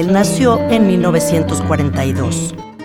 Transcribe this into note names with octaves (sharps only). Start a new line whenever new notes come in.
G3
E3
F#2
D4
A#3
A#3
E3
D4
F#2
B3
F#2
F#2
F#2
F#2
E3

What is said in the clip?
él nació en 1942.